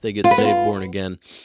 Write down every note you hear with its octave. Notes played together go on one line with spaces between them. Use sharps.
F4
B4
B3
F4